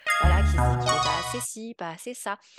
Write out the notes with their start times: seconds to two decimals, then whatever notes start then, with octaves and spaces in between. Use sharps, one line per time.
0.07 D#5 F5 G#6
0.24 D2
0.58 B2
0.86 D#5 F#5 C#6
1.03 B5 D#6